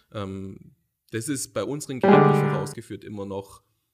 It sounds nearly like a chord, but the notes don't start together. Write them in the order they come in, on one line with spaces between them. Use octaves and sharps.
G3 G#3 D3